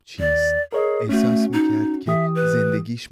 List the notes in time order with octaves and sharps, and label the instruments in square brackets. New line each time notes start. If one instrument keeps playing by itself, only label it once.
[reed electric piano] D#2 [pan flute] D5
[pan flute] G#4 [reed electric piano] A#4 C#5 D#5
[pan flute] A3 [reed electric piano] C#4 F#4
[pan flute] D#4
[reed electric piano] E3 G4 D#6 [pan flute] E5
[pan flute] B4